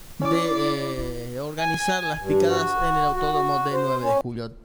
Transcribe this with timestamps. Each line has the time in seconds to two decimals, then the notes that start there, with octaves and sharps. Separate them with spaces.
0.22 C#4 E4 D5 D6
1.59 G#5
2.20 G2
2.49 F#4
3.15 F#4
3.32 F#4
3.73 C5
4.02 C#4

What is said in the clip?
de eh, organizar las picadas en el autódromo de 9 de julio.